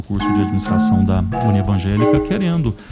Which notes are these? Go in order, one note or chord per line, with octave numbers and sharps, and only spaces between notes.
G#3 A#3 D#4
D#3 A3
E4 B4 E5 F#5 G#5
D#4 G#4 D5 G5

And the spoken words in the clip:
o curso de administração da Uni Evangélica, querendo